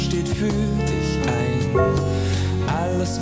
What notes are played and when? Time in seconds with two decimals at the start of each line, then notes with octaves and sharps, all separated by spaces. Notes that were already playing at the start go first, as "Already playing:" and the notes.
0.78 A4
1.75 G4 B4 E5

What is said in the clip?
steht für dich ein. Alles,